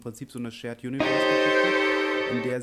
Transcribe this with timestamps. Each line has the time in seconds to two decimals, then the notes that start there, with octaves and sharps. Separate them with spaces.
1.00 D#4 G4 A4 C5 C#5 D#5